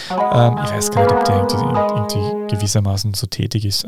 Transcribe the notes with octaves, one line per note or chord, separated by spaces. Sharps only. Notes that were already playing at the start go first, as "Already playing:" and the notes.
F#3
G#3 D#5 F#5 B5
G#3
A#3 G#4 B4 F5
B3
A#3
G#3 A#4 D#5 G#5 B5 D#6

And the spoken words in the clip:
Ähm, ich weiß gar nicht, ob der irgendwie, irgendwie gewissermaßen so tätig ist.